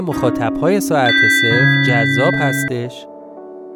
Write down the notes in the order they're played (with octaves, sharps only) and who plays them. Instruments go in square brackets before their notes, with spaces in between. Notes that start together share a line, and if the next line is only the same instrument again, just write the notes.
[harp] C#4 D#4
[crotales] G6 B6
[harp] C#3 G#6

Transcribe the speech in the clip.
مخاطب های ساعت صفر جذاب هستش